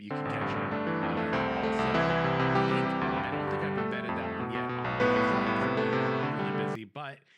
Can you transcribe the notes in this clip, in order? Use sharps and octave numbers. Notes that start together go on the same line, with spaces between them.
D3 C4
A1
G2
G2
A3 D4
E3
F2
A3
C2 C4
C2
A3
C2
C2 E3 E4
E3
C3
C3
E3 G3 G4
C3
C3
D2
G2
D3
G2
G3
A3 A4
A3
F2
A3
B2
B2
B2
B1
A2 B3 B4
A2
G3
A2
C3
A3
C3
A3
D3
G3
D3